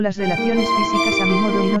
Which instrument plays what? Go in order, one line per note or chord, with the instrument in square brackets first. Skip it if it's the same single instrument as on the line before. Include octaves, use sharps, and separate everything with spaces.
[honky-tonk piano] G3 [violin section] G5
[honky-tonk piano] A#3
[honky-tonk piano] E4 [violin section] C6
[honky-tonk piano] E4
[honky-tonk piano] E4 [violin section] D6
[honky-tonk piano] G4
[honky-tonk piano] G4 [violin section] C6
[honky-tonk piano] A#3